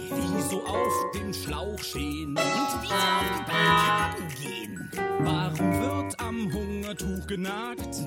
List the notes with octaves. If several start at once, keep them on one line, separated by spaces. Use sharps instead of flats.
E3 C#4
D4 A4 D6
F4 F#4 B4 C#5 A5 C6
C#4 E5
F#3 G3
E3 G#3
G4
D#3
G2